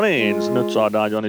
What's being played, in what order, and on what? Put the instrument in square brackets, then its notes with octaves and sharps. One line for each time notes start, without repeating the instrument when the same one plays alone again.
[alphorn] G#3 [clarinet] F4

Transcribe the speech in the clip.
niin, nyt saadaan Joni